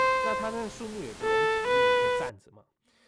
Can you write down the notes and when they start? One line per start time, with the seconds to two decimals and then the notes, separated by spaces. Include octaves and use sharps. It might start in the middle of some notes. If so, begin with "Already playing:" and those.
Already playing: C5
1.23 A4
1.67 B4